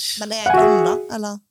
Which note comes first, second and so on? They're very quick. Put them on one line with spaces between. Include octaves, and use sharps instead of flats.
F#5 G#5 F#4 E5 G#4